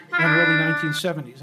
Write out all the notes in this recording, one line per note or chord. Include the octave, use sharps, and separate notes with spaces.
F4
E4
D4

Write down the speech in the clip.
and early 1970s.